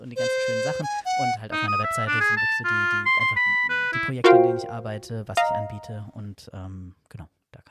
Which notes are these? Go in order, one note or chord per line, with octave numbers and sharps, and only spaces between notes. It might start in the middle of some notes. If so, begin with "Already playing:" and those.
C5
G#5
F#5
D#4
D#6
E5
D4
G#4
A5
F4
C6
C6
B5
B4
E4
F4 F#4 A#4 C5 F5 G5
D#5 F5 A#5